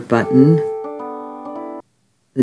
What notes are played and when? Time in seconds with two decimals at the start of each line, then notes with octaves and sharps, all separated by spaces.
0.16 A4
0.23 G4
0.84 D4
0.99 B3
1.45 D4
1.55 E4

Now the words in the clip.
button. The